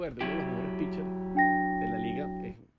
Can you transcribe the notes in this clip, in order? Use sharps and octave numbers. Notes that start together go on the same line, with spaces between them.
F#3 E4 G4
D4 G5 A#6